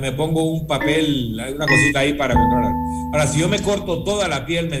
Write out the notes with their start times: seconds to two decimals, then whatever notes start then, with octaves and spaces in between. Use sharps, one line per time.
0.81 D4 D#4 C#5
1.68 D3 C4 D#4 A#6 B6 D#7
2.32 D#2 B3 A5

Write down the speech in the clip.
me pongo un papel, una cosita ahí para controlar. Ahora, si yo me corto toda la piel, me